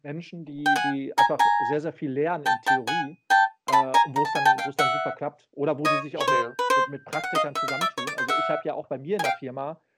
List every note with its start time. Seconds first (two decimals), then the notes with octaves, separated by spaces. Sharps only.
0.66 G5
0.76 F#5 G#5
1.18 G#5 A#5
1.39 G#5 A#5
2.46 G5 A5
2.66 G5 A5
2.87 F#5 G#5
3.30 G5 A5
3.68 C6
3.72 A5 B5
3.94 G#5 A#5
4.16 A#5
4.25 A5
4.35 G#5
4.45 G5 A5
4.58 F5 G5
4.79 E5 F#5
5.85 C#5 D#5
6.20 C#5
6.28 C5
6.59 B4
6.70 C5
7.13 F5
7.24 F#5
7.35 D#5 F5
7.55 E5
7.68 F5
7.81 D5 E5
7.98 C#5
8.07 D5
8.18 C5
8.28 E5 F#5
9.19 G#5
9.24 F5 G5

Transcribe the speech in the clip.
Menschen, die, die einfach sehr, sehr viel lernen in Theorie äh, und wo es dann, wo es dann super klappt. Oder wo die sich auch mit, mit, mit, Praktikern zusammentun. Also ich habe ja auch bei mir in der Firma